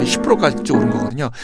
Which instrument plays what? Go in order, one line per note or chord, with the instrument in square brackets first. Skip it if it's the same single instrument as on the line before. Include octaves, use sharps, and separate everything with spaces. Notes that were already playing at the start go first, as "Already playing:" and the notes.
Already playing: [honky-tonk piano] F3 A#3 D4 F#4 [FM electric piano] B3
[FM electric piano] A3
G#3
[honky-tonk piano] D#3 G#3 C#4 E4 G#4 [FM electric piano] A#3
[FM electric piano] B3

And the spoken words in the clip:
10%까지 오른 거거든요.